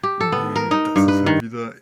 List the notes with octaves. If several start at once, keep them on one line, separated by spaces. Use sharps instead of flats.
G4
A4
B3
A#4
D#4
G2
B4
D#3